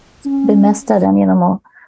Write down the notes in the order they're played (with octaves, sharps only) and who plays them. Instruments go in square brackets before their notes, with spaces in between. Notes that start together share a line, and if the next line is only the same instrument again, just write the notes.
[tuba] C#4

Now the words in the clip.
bemästra den genom att